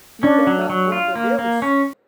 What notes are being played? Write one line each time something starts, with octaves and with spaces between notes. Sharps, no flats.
C#4 D4
F#3
F#3
F4
A#3
A#3
C#4